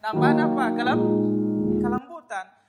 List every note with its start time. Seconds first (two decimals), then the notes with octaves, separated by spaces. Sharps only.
0.13 D#3 F#3 A#3 D#4
0.85 A#2 G#3 D#4
1.57 D#2 D3 F3 G#3